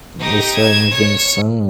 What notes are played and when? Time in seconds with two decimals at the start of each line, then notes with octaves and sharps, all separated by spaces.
0.20 D#4 G4
0.54 G#6 E7
0.92 C#5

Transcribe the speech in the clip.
essa invenção,